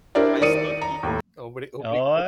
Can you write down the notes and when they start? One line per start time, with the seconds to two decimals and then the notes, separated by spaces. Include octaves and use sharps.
0.15 D4 E4 G4 A#4 C5 D5
0.41 D#3 A#4 D5 D#6 C#7 D#7
0.81 A#5
1.03 D#2 A2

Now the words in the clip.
Mas estou aqui. Obri- obri- Olha.